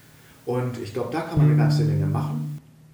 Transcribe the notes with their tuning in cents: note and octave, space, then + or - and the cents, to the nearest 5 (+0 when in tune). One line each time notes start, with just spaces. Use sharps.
D3 +25